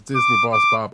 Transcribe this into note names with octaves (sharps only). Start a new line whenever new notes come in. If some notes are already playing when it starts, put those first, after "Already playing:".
D6
D6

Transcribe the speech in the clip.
Disney boss Bob